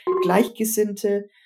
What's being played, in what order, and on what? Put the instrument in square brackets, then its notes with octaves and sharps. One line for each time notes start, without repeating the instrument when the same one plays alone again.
[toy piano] F#4
G4
F#4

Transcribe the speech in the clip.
Gleichgesinnte,